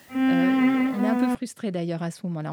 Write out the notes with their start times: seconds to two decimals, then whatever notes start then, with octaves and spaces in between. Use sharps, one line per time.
0.12 C4
0.95 B3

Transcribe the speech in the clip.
Euh, on est un peu frustré d'ailleurs à ce moment-là.